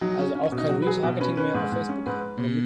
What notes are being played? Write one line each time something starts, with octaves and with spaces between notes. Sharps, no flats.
F#3 D#4
C#4
C#4
B2
D#4
F#3 F#4
B4
F#3 G#4
B2 F#4
C#4 B4
C#4 B4
G#2
G#2
C#4
G#2 B4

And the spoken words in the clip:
Also auch kein Retargeting mehr auf Facebook oder mm.